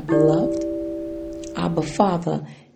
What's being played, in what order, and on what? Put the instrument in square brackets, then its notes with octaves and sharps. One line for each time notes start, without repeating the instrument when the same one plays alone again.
[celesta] E4 G4 D5